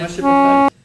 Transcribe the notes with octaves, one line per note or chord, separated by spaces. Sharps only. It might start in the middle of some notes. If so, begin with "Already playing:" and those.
C#4